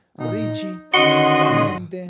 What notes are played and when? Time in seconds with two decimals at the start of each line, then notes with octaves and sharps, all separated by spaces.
0.20 D#4
0.94 D3 D#3 C#4 F#4 D#5 F#5 C6